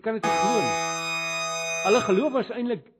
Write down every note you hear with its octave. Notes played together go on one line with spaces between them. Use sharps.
E3 G#5 D#6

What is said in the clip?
kan dit nie glo nie. Hulle geloof was eintlik